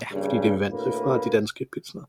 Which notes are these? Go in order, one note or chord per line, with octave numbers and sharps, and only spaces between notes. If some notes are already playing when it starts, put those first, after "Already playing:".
A#1 G2 C#3
D2 A2 A#3 B4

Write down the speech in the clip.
Ja. Fordi det er vi vant til fra de danske pilsner.